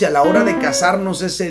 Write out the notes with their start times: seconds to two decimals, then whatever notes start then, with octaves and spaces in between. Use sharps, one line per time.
0.24 D#4
0.35 A#3
0.46 E4
0.57 C4
0.68 C#5